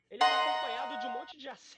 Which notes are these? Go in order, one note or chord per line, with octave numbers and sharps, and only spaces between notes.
D#5 F#5 A#5 C6